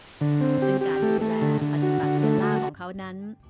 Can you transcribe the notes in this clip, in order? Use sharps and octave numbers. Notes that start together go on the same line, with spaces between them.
D3
C4
G4
G4
A3
A3
D3
D3
F#4
D3
A3
F#4